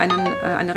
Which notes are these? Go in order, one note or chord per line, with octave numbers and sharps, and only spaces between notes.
D#6
G5
C#5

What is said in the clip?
einen, äh, eine